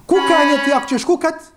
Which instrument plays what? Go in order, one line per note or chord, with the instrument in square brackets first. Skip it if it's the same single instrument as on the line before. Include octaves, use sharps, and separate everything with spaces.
[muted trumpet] C#4 [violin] B5